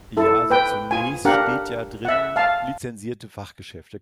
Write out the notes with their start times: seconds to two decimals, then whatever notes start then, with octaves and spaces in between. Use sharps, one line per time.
0.17 E4 A4
0.50 B4 G5
0.91 F4 G#5
1.25 D4 G4 A#4 F5 F#5
2.05 E5 F#5
2.36 F5 A5